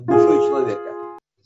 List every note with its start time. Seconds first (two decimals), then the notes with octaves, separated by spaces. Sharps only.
0.08 F4 G#4